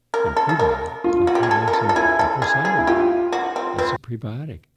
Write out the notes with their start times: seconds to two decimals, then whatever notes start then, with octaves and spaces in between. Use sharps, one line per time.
0.14 A#4
0.36 A4
0.49 A4
0.59 A#4
1.04 F4
1.27 F#4
1.35 G4
1.43 G#4
1.51 A4
1.68 A#4
1.73 A4
1.89 A4
1.96 E4 G#4
2.19 A4
2.42 G#4
2.65 G#4
2.79 E4
2.87 F4 G4
3.32 F#4
3.56 C4
3.78 C4 B4